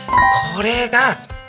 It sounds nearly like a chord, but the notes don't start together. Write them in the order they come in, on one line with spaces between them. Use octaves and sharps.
C6 B5 A#6 G5